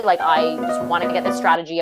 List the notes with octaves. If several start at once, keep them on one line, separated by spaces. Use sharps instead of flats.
G5
F5
B3 D#5
B3 F5
D#5
G1
B3 D#5
B3 D5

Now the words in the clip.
Like, I just want to get this strategy.